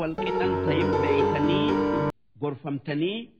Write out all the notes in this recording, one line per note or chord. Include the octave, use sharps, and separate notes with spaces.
F#3 A4
A#4
A4
F#2
D3 B4
A#4
D3 A4
G#4
G3 A4
D3
G3 A#4
D3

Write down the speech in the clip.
wal qixan tayin beeytanii gorfamtanii